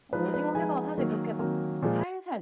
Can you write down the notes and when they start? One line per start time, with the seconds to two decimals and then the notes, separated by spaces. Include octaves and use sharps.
0.13 F3 G#3 D#4 B4
0.34 B4
0.55 F3 G#3 D#4 G#5
0.97 D#3 F#3 A#3
1.39 D#3 F#3 A#3
1.82 A#2 F3 G#3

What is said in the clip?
오징어 회가 사실 그렇게 막 살살